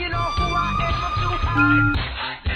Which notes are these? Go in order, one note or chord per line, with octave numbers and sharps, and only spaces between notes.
D6
D#6
D4 F6 D#7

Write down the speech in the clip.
you know who I am, I'm too hot.